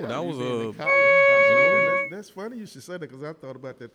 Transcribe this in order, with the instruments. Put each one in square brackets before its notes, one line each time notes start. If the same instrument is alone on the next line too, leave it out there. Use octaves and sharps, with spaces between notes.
[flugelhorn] C#5 [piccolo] C#7